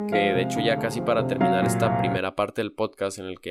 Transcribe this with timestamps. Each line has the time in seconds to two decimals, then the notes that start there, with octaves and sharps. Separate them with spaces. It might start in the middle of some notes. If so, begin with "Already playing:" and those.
Already playing: G#3
0.12 F3 F5
0.34 C3
0.55 D2
0.77 A3
0.98 F3
1.19 C3
1.41 F#3 F5
1.62 A#2
1.83 C2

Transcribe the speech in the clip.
Que de hecho ya casi para terminar esta primera parte del podcast en el que